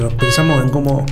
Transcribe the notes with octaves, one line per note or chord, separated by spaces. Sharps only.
C#5